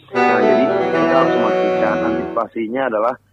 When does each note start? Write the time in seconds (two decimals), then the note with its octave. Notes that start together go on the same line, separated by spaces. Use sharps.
0.12 B2 G3 B3
0.40 B2 F#3 A3
0.65 E2 E3 G3
0.79 F#3
0.92 E2 E3
1.06 E3
1.18 B2 F#3
1.45 B2
1.72 E2
1.98 E2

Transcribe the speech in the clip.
Nah jadi kita harus memastikan antisipasinya adalah